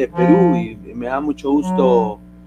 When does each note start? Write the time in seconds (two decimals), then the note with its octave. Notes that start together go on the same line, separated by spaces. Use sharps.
0.12 F3
1.60 F#3